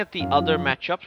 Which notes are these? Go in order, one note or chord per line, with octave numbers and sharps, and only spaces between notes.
F#2 F5
F3 F5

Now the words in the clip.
at the other matchups,